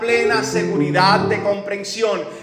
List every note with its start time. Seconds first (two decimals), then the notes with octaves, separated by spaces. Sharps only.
0.07 F#4
0.14 G4
0.22 G#4
0.30 C3 A4
0.52 F3
0.75 D3
0.97 F#3
1.10 F#4
1.18 A2 G4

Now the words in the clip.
plena seguridad de comprensión,